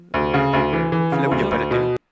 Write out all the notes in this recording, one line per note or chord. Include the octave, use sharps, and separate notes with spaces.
D2
C#3
D2
E3
E3
C#3
D2
D2
B2